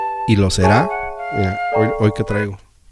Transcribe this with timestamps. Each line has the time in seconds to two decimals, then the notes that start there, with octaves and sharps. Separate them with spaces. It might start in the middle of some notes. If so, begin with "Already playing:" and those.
Already playing: G4 B4 A5
0.62 G#4 C#5 E5 G#5 A5 C#6
0.89 F#5
1.17 F5
1.72 A4 D5 G5 A#5 C#6
2.27 B4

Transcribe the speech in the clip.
y lo será. Mira, hoy, hoy que traigo.